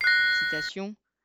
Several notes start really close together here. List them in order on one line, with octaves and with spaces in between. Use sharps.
C7 F#6 A#6